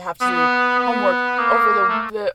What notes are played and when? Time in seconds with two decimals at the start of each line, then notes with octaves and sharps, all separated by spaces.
0.21 B3
0.80 B3
1.38 A#3
1.89 A3